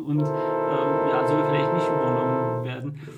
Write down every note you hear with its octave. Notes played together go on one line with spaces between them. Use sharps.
B2 D#3 E4 A4 A#4 C5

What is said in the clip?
und ähm, ja, soll vielleicht nicht übernommen werden.